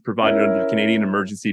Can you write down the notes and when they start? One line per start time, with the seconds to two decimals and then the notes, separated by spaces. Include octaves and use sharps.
0.23 C#4 E4 A#4